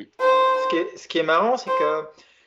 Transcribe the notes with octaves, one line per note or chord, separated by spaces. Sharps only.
C5
C5